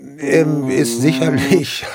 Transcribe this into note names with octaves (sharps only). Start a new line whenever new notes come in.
C#3
C3
A#2
C3
C#3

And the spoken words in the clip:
ähm, ist sicherlich